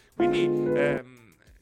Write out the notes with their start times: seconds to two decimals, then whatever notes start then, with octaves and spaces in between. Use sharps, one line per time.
0.19 D3 G#3 B3 F4
0.66 B4